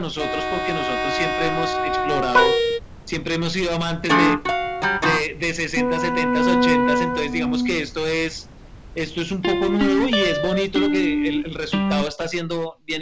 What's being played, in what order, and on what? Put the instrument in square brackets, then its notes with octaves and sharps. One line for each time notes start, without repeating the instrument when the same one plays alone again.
[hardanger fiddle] D#4 [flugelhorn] F#4
[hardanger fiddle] A#4 [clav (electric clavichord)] B4
[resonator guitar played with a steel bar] F3 A3 D4 G#4 A4
F#4 F5
F#3 G3
B2 D#3 F3
[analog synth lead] B3 [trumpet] B4
[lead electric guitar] F4
C#4
D5
D4
G3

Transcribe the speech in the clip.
nosotros porque nosotros siempre hemos explorado, siempre hemos sido amantes de, de, de 60, 70, 80, entonces digamos que esto es, esto es un poco nuevo y es bonito lo que el, resultado está siendo bien